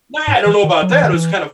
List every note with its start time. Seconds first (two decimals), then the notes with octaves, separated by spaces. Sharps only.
0.28 G#2
0.46 E3
0.64 D#3
0.83 F#3
0.93 E3
1.04 D#3
1.14 E3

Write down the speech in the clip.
Nah, I don't know about that. It was kind of